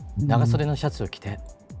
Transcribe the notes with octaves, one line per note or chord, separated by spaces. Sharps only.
G2
D3
C#3
C3
A#2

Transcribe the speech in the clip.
長袖のシャツを着て